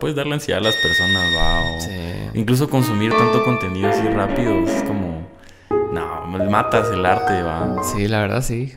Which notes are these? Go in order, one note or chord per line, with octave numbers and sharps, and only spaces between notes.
A#6
D#4
A3 A5 D6
F4 G4 A4 F5
E3 A3
A#2
D3 G3 A#3 C#4
E4
C3 F#3 G#3 A#3 C#4
G#4
D#5
D#6
A#4
F#5
G6
B1
C6